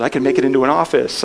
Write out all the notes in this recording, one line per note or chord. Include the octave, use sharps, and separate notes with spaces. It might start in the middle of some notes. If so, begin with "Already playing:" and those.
F#4